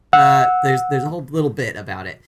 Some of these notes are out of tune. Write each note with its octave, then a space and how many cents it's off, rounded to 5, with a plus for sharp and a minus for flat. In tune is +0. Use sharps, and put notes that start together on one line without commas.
F#5 -15 E6 -15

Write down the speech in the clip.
Uh there's there's a whole little bit about it.